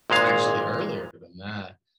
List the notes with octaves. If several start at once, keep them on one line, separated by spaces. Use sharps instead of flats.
G#1 A#2 G#3 F5